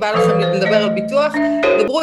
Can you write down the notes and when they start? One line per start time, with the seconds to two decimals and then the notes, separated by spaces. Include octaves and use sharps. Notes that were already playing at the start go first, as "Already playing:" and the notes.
0.14 E3 F3 A4 B4 F5
0.42 C5
0.65 A3 D#5
1.34 D4 E5
1.63 E4 F#4 G#4 A#4 C5 C#5